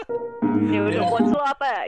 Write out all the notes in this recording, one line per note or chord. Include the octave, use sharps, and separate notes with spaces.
A#4
G#2
F5
G#3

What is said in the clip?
Ya udah quotes lo apa?